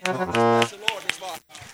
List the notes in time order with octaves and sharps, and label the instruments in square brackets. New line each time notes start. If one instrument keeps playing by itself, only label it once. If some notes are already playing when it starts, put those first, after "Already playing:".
[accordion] F#3
C3
F#3
F2
A#2